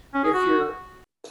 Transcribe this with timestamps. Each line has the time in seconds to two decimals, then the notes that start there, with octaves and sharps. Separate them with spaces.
0.14 C#4
0.24 G#4
0.34 F#4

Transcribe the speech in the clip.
If you're